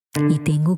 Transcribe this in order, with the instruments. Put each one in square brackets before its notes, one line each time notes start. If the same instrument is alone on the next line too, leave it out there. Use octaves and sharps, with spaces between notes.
[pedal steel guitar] D3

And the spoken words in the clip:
y tengo